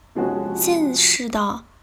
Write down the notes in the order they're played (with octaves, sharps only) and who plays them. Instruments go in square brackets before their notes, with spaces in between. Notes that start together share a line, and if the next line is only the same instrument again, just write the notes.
[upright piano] C3 F3 G#3 C#4 F#4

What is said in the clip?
现世道